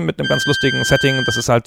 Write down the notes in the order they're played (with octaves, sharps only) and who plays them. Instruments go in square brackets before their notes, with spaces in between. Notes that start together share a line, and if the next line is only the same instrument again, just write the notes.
[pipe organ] G6